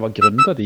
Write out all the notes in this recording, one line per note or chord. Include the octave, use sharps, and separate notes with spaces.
E6
E6